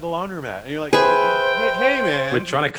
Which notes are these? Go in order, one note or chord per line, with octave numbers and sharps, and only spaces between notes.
G#4 B4 C5 E5 G5